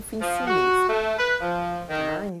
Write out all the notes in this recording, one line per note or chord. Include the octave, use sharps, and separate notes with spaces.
F3
F#4
A3
B4
F3
D#3